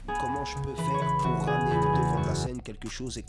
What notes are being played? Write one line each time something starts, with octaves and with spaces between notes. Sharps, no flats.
B3 G#4
B3
C#3
E3 B4
C#5
E3 B4
E3 F#4
C#3 G#4
E2 B4
G#4
E2
F#2 F#4